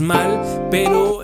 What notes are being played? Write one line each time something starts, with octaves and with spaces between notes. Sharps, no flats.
D3 G3 C4 F4 A4
G4
A4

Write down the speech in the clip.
mal, pero